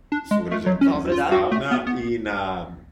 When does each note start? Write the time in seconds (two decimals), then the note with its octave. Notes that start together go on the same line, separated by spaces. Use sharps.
0.12 D4
0.31 G#3
0.52 A3
0.66 F#3
0.81 C#4
1.12 F4
1.32 F#4
1.52 A3
1.71 B3
1.87 B3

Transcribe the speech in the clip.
sugrađanka iz da. I na,